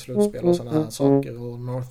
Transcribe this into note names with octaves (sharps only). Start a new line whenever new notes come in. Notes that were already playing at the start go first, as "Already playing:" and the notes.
G#3
F3
D#3
C#3